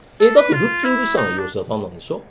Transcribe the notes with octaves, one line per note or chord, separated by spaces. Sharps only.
A4
B4
F4
E4
D#4
D4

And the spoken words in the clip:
えだってブッキングしたのは吉田さんなんでしょ？